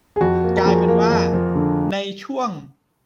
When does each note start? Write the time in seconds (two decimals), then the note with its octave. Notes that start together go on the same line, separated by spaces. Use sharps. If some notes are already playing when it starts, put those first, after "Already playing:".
0.16 G#4
0.21 F2 F#4
0.44 A#3
0.57 A#4
0.66 F3 G#4
0.88 A#3
1.10 F2
1.33 F3
1.55 D3